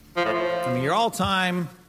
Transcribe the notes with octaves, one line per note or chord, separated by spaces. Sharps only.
F3
A2
F3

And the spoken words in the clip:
I mean, your all time